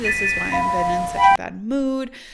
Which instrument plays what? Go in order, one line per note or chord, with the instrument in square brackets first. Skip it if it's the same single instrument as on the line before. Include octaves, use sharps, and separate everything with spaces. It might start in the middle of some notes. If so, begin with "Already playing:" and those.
[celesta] A6 B6 D#7
F5 B5
[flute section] G5 B5